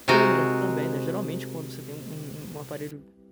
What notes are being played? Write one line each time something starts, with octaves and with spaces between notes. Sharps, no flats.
C3 G#3 D#4 F#4 A#4